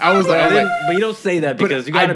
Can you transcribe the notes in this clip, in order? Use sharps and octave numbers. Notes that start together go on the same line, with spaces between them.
F5
E5
C5
C#5
F5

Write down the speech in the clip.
I was- but I was didn't- like- but you don't say that because you gotta